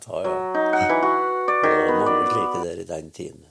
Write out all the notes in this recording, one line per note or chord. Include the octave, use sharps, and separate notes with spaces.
F#3
D#4
F#5
E3
F#4
D5
D#3
B3
D5